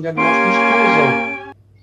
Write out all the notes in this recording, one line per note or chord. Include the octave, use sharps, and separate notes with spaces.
A#3 C#4 G4 G#5 C6 D7